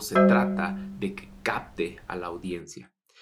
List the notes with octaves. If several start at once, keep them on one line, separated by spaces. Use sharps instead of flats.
G3 F#4 C5 E5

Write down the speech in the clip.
se trata de que capte a la audiencia.